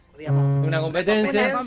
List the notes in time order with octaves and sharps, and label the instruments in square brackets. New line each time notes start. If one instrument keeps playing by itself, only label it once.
[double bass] C#3